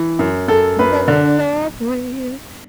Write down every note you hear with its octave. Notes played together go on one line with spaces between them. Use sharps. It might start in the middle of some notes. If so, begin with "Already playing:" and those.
Already playing: E3
F#2
F#2 A4
F#2 B4
D3